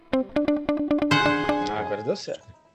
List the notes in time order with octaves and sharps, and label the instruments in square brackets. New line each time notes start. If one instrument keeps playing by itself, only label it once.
[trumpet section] G#4 G#5 [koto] C5 F#5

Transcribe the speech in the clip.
Ah, agora deu certo.